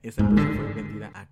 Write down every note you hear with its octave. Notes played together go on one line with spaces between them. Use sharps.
G#2
D3